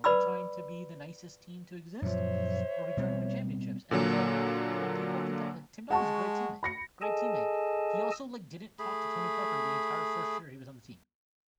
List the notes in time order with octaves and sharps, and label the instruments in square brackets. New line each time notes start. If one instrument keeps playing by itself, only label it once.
[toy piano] B4 D5 B5 D6 E6
[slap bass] F#2 A#2 F3 [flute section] C5 C#5 E5
[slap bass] B2 G3 C4
[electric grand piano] A#2 D3 F#3 A#3
[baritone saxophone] G#3 [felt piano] F#5 A5 C#6
[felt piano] B5 A#6 C#7
[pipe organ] G#4 A4 D#5 G#5 A5
[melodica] A3 G#4 B5